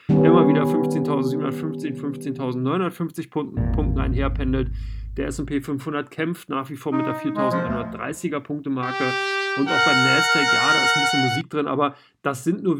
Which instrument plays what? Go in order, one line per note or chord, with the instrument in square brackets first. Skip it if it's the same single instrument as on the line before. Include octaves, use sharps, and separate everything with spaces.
[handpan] D#3 G3 B3 C#4
[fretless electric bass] G#1 E2 A#2
[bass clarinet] D#4
G#3
F3
D2
[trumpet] G4
[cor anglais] A#4 [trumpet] F#5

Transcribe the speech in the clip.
immer wieder 15.750, 15.950 Punkten einherpendelt. Der SP 500 kämpft nach wie vor mit der 4130er Punktemarke und auch beim Nasdaq, ja, da ist ein bisschen Musik drin, aber das sind nur